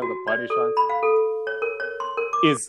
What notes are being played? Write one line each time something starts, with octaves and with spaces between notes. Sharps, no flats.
F#4
D5
A4
B5
F5
A4
C#5
A#4
C#5
C6
A#4
D6